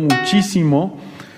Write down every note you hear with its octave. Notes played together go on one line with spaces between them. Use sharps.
F#4